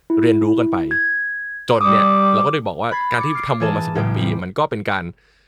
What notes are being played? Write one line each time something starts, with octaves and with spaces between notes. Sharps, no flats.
E4
G#6
G3 D6 D#6
B5 F#6 G#6 A6 B6 C7
D6 C#7
F6 C7 D7
E3 A#3 G#4 A5 E7
B1 A2 C#3 G#3 G5 D7
G3 C4